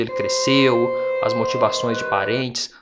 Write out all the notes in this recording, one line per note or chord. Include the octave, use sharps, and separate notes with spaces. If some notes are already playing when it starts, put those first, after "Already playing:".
G3 C5
B2
B3
D#3
G3 B4